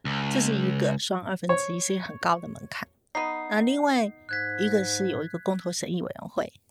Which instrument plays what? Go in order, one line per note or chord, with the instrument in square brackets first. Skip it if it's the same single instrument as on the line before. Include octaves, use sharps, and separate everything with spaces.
[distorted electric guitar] C#2
[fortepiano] C#5
[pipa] B3 D#4 [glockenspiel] C7
[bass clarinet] G#2 [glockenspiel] F#6 G#6 B6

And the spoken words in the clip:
这是一个双二分之一，是一个很高的门槛。那另外一个是有一个公投审议委员会，